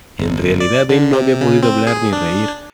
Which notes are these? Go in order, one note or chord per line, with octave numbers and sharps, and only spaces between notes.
G1
D5
D3
C3
C#3
C4
G#4
D4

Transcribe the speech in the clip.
En realidad él no había podido hablar ni reír,